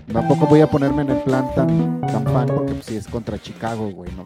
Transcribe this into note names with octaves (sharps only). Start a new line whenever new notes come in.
E3 G5
D4
B3
D4
D4
D4
E3
B3
C#3 F#5
C#3 D5
C#3 C#5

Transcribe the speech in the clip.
Tampoco voy a ponerme en el plan tan, tan fan porque pues, sí es contra Chicago, güey, ¿no?